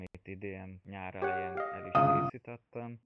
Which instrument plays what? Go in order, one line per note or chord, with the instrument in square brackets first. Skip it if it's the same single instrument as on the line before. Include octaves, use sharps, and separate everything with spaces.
[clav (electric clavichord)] G4 C#5 F#5
D#5 F5
[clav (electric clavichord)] G1 C#2 [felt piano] F5 D#6